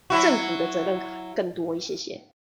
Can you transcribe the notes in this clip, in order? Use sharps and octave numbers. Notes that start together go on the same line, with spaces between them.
F#3 E4 F#4